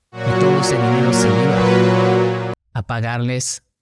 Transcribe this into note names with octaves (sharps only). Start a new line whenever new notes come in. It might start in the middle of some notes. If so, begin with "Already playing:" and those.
A#2 F#3 F#4
A#2 F#3 A#4
A#4
A#2 F#3 B4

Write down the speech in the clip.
y todo ese dinero se iba a pagarles